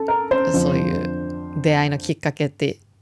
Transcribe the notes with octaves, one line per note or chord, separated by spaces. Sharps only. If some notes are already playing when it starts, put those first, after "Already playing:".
Already playing: A4
A#4
C5
F2 D3 F3